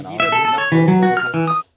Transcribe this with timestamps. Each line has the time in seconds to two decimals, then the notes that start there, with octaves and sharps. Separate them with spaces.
0.20 E5
0.32 A4
0.45 A4
0.58 C#5
0.72 E3
0.88 F#3
1.03 F#4
1.17 F6
1.34 E3
1.47 D#6